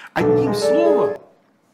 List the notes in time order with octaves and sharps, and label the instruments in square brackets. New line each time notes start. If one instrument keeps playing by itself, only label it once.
[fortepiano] B1 D3 A3
G#3
[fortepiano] A4 [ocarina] D5
[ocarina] G#4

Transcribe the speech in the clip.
Одним словом,